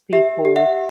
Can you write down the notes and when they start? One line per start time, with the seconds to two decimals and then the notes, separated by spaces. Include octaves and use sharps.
0.13 G4 E5
0.45 G4
0.56 E5 F#5